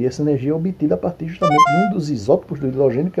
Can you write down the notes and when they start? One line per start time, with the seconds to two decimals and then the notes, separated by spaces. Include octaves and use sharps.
1.43 D5
1.50 F#5
1.58 C6
1.66 F5